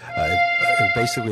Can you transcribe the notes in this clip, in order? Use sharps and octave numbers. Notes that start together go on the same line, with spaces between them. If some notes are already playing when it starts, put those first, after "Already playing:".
F5